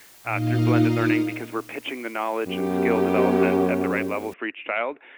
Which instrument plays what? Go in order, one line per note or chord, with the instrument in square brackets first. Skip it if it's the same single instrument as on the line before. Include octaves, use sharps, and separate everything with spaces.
[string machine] A#2 D#4 D#5 F5
[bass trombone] F#2 [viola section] B3 C#4 G4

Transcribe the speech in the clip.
uh, through blended learning because we're pitching the knowledge and skill development at the right level for each child.